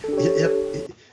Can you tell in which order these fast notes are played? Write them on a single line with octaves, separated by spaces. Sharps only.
A4 D4 G4 C#5